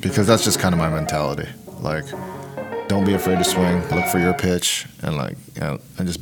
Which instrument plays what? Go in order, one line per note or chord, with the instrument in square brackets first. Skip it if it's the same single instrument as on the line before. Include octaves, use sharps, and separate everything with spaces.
[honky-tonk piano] C#3
F2
C#3
A2 D#5
D#5
F5
A2
F#2
C#3
F#2
C#3
A2 C5
A#4
A#4
A2 A4
F#4
F#4
F4
F#2 F#4
A#4
A4
C#3
F#2 F#5
F5
C#3 F#5
F5